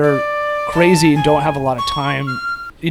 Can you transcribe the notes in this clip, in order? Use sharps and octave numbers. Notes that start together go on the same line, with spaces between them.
D5
A5
G#5
C#6
F6